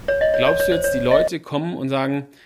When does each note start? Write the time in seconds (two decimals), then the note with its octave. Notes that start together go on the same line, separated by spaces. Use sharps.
0.08 C#5
0.21 D#5
0.34 C#5
0.47 C#5
0.60 C#5
0.72 C5
0.84 C#5
1.11 D#5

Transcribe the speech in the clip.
glaubst du jetzt, die Leute kommen und sagen,